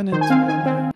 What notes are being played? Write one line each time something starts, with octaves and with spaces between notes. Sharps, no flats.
D#3 C5
G#5
C4 F5
D#3 G#5
C4